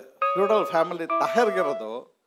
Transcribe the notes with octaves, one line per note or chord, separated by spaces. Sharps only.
C#5 D#6
E4 D6
E5